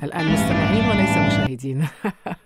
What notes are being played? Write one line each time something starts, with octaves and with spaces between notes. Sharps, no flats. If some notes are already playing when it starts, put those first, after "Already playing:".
D4
A1 G2 E3 C#4
D4
D4
A1 G2 E3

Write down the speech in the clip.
الآن مستمعين وليس مشاهدين.